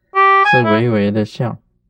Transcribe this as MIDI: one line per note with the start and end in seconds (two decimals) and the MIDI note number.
0.15 0.43 67
0.45 0.58 80
0.64 0.76 64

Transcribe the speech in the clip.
是微微的笑，